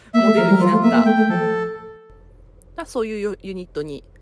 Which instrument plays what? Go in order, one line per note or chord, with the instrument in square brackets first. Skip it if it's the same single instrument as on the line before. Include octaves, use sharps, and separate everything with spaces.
[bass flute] A#3 [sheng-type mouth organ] E5
[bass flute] A3
[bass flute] F3 [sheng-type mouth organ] A#4
[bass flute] G3
[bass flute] F3 [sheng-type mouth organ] F4
[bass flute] A3
[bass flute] A#3 [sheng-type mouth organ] E5
[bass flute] A#3
[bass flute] A3 [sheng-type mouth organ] G5
[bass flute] A3
[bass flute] F3 [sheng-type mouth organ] A4